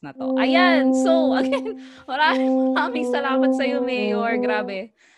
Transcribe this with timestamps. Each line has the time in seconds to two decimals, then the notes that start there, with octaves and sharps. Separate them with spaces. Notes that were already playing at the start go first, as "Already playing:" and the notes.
0.18 C4
2.24 C4
2.93 B3
3.27 C4
3.61 B3
3.96 G#3
4.29 B3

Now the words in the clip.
na to. Ayan. So again, maraming maraming salamat sa iyo, Mayor. Grabe.